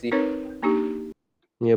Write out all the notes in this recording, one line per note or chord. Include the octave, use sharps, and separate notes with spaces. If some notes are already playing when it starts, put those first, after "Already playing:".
C4 D#4 A#4 B4 C#5
A#3 D4 D#4 G4